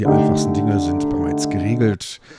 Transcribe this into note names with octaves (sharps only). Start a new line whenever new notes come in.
D3 A3 D#4 G4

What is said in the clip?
die einfachsten Dinge sind bereits geregelt.